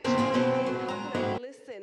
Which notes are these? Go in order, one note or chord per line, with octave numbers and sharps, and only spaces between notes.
E2 A#2 C#3 C4 D4
D3 F4 G#4 C5
B2 F#3 C4
F#3
G#3 A#5
G#2 F#3 G3 D#4 E4